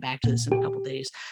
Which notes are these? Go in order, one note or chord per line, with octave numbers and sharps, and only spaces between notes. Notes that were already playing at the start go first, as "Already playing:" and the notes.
A#2
G4